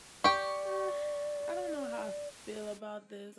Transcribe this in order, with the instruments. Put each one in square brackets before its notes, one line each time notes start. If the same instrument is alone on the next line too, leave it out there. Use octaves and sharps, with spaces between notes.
[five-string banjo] G4 G5 [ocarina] D5 [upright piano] C#6